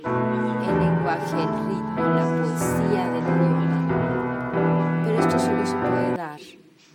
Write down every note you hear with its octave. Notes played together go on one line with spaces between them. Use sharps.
B2 A3 E4 B4
E2 D3 G3 D4
D3 A3 E4
E3 B3 E4 B4
E2 B2 B3 D4
E3 G3 C4 F4
C2 B2 B3
E3 G3 B3 D4
G2 F3 B3 E4 G4
B2 B3 D4